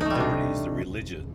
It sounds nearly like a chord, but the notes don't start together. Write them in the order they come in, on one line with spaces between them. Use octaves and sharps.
D#4 A3 G3 C3 D4